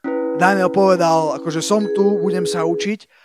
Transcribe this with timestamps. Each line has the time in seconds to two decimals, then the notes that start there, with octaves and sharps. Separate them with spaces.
0.04 C#4 E4 B4
1.81 G#4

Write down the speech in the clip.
Daniel povedal, akože som tu, budem sa učiť,